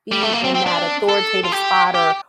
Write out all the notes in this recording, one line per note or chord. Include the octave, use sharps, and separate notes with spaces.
G3
A3
A#3
C4
C4
D4
A4
F4
G4
G4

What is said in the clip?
be in that authoritative spot or,